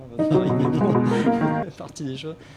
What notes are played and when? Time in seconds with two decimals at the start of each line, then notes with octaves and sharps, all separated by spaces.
0.19 D#4
0.34 F#3
0.50 B2
0.65 B2
0.81 G#3
0.95 B2
1.11 A#4
1.26 A#3
1.41 D#3